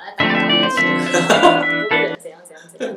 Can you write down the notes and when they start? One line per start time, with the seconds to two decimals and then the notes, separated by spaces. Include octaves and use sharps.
0.20 D3 F3 A3 C4 E5
0.30 D5
0.35 E5
0.49 D5
0.63 C5
0.77 D3 F3 A3 C4 E5
1.06 E5
1.34 E3 B3 D4 F5
1.63 E5
1.91 E3 B3 D4 A4